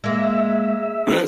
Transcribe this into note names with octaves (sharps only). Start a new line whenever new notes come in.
G#3 A#3 E5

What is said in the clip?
Né?